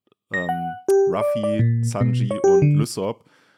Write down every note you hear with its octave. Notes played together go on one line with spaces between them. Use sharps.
A#6
F#5
G4
D5
D5
A#2
B2
C#5
G4
D3